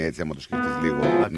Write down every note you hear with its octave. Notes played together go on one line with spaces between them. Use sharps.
B3
F3 F#3 G#3 E4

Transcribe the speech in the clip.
έτσι, άμα το σκεφτείς λίγο, Ακριβώς.